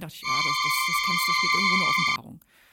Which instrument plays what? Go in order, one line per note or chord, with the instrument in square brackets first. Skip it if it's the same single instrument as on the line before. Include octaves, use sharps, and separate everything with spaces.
[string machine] C6 D6 C7 C#7